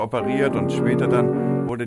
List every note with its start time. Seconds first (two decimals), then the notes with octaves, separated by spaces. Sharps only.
0.18 G#3 C4 D#4 G4
0.47 C#3 F3 A#3 D4
0.75 C#3 F3 A#3 D4
1.04 C#3 F#3 A#3 D4 F#4
1.32 C#3 F#3 A#3 D4 F#4